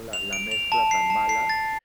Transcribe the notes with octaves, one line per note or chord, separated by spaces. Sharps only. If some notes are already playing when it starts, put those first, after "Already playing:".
F7
D7
F7
A5
C7
A5
C7
A6